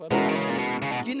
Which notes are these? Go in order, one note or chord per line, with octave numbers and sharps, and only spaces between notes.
B2 E3 G#3 C#4 F#4 A#4
D#3
C#3
A#2
B2
C#3
B2